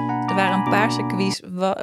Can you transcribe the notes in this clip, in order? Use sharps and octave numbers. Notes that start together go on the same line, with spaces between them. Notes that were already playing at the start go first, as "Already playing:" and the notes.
Already playing: B2 A#3 D4 G#5 B5
F#5 A#5
A#5 D6
G#5 B5
B2 A#3 D4 A#5 D6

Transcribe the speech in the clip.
Er waren een paar circuits